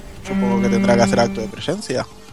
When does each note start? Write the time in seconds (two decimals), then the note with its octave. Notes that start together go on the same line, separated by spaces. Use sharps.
0.24 G3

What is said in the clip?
supongo que tendrá que hacer acto de presencia.